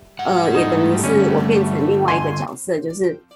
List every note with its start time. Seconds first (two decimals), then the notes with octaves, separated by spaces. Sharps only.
0.19 G#2 G3 A3 F#5
0.55 D#4
1.04 G2 D3 C#4
2.08 G#5 C6